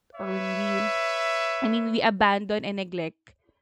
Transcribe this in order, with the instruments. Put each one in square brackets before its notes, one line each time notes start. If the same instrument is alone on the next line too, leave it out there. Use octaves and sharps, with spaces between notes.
[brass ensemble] B4 C#5 E5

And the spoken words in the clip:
or when we, I mean, we abandon and neglect